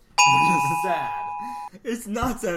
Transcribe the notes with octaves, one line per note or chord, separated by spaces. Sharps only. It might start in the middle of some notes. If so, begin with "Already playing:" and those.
G#5 B5 D#7 E7